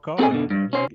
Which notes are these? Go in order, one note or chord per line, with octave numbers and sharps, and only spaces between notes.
B3 C4 G#4 A4 G5 G#5
B2 D3
G2
C#4 C5